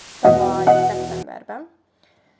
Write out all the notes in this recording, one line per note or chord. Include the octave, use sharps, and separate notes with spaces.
E2 B2 D#5 F#5
D#5 F#5